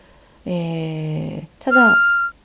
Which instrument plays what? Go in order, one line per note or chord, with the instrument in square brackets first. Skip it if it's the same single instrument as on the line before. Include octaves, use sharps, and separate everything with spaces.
[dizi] F6